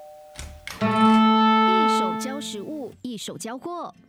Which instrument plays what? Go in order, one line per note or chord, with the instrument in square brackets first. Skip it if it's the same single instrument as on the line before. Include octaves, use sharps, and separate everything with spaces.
[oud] A3 [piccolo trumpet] A4